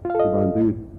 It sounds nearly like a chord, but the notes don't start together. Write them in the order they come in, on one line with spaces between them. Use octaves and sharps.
F4 F5 A4 D#5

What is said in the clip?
که بنده